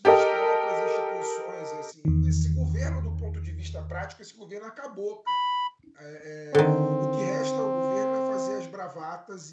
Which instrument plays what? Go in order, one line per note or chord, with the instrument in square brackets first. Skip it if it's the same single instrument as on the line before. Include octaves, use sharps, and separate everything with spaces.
[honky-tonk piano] G4 A4 A#4 D#5
[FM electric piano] E2 D#3
[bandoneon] B5
[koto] D3 D#3 [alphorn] C4